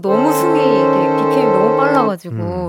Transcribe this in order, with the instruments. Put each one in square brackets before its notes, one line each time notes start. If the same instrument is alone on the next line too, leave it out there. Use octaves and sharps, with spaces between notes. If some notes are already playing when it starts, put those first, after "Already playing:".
[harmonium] D#3 C#4 A4 C5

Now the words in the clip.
너무 숨이 이게 BPM이 너무 빨라 가지고